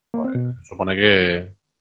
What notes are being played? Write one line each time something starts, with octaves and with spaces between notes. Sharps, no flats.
A#3
C4
B2